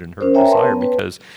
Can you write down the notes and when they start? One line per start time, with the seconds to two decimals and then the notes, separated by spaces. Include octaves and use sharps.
0.21 C#4 A#4 C5
0.34 C#5 E5 G5 G#5 A#5
0.48 A#4 B4 C#5 A5 C6
0.64 B3
0.81 B4